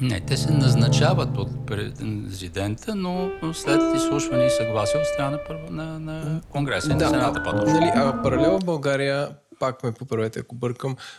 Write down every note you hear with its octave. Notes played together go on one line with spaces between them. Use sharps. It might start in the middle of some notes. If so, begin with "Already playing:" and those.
D2 B2
G4
E4
D5
D5
F6
D#2
D4
F#6
G#2
A5
F5
A#3
D#6
D#2
E4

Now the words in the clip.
Не, те се назначават от президента, но след изслушване и съгласие от страна на, първо, на, на Конгреса и на Сената по-точно. Нали, а паралел в България, пак ме поправете, ако бъркам,